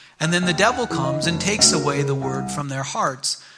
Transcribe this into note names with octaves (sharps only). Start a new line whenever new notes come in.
F6
D#2
F#5
E3
D#5
F1
D2
A#4
C#3
C2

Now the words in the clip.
and then the devil comes and takes away the word from their hearts